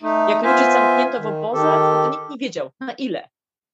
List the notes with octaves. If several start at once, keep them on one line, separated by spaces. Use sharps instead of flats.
A3 D#4
B3 F4 C5 E5 G#5
D#3
D#3 G4 A4